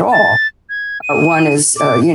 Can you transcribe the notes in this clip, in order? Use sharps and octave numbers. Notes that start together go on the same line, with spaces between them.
A6
G#6
D#7
D6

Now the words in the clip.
all. Uh, one is, uh, you